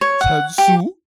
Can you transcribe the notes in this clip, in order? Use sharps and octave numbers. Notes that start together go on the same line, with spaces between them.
C#5
F#5
G4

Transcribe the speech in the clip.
陈叔。